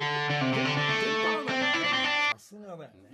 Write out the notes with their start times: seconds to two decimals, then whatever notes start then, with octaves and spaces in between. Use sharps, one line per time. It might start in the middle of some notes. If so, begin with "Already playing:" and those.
Already playing: D3
0.30 D3
0.41 C3
0.53 C3
0.65 D3
0.77 D3
0.89 A3
1.49 C4
1.61 D4
1.73 E4
1.84 D4
1.93 C4
2.04 D4